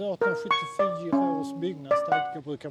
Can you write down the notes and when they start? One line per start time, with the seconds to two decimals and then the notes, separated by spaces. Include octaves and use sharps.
0.21 A#4
0.51 C#6
0.79 D5
1.13 C#4
1.91 D5
2.12 F#5